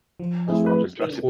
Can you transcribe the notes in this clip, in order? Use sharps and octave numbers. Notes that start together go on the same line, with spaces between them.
F3
A3 C4 E4 G#4
B4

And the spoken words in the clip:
Ah, je me rappelle que c'est trop.